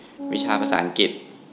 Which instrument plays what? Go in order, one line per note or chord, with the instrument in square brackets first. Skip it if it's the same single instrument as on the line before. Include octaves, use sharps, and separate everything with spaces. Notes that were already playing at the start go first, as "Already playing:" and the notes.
[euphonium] C#4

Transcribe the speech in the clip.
วิชาภาษาอังกฤษ